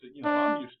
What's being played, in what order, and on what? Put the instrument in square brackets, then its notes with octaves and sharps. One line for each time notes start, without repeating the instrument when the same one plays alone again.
[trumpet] D4